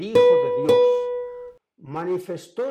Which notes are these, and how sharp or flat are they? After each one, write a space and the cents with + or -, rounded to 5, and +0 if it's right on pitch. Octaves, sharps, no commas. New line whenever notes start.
B4 -10
B4 -10